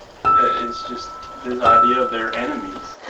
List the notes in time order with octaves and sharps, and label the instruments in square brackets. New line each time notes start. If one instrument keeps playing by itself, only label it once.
[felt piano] E6
E6